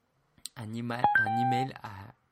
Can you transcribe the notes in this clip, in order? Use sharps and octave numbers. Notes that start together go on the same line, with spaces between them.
G#5
G6
G5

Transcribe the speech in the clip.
un, email, un email à